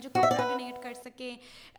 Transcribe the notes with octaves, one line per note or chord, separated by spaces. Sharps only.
F#4
E5
D5
B4